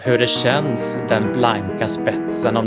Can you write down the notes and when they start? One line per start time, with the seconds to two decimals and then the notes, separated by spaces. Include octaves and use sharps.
0.05 D#4
0.20 A#3
0.35 B2
0.50 G3
0.64 D#4
0.80 A#3
0.94 B2
1.09 G3
1.24 E3 B4
1.39 B3
1.54 E3
1.69 G#3
1.83 E3
1.98 B3
2.13 E3
2.28 G#3
2.43 G3 B4